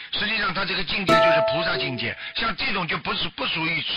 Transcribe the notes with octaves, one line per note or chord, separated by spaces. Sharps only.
E5 A5